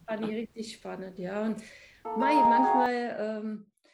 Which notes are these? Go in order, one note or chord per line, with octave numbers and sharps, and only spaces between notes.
A#3 A4
A#4 D#5 A#5
G#4 F5 G5
F#4 G#4 F5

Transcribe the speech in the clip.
Fand ich richtig spannend, ja. Und Mai, manchmal, ähm,